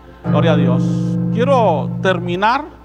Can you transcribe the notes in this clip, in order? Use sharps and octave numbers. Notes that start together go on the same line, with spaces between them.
B2 D3 F3 D#4 G#4 B4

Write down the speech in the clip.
Gloria a Dios. Quiero terminar